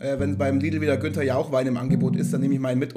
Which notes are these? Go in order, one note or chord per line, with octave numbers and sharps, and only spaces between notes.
G2
D3 F3 F#3 A#3